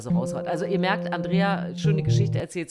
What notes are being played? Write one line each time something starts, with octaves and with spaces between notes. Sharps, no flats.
F3
D#3
A#2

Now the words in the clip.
so raushaut. Also ihr merkt, Andrea, schöne Geschichte erzählt,